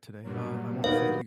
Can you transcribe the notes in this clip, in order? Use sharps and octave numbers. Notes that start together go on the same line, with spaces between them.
G2 A#2 F#3
D#3 B3 F5